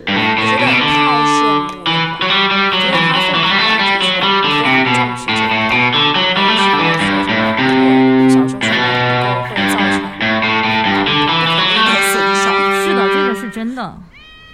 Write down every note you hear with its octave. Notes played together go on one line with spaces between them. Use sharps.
G2
A2
A2
B2
C3
B2
D3
E3
F#3
G3
G3
F#3
E3
F#3
E3
F#3
G3
A3
G3
F#3
G3
D3
C3
B2
A2
A2
B2
D3
F#3
G3
A3
G3
D3
E3
G2
A2
C3
A2
B2
G2
G2
A2
A2
A2
G2
D3
E3
E3
F#3
A3
G3